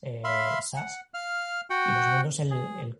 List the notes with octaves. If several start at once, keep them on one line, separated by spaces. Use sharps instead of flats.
E5 F5 B5 C6
F#5
F5 F6
F#4 F#5 G5
G#4